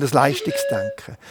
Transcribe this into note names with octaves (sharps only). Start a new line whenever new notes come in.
D#5
F#4
A4
C#5